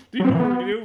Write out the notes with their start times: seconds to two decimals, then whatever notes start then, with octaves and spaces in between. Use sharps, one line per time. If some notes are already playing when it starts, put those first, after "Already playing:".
0.20 F#3
0.25 C4
0.30 A2
0.35 E3
0.40 B3